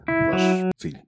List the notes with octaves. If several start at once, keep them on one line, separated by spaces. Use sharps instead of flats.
E4
F#3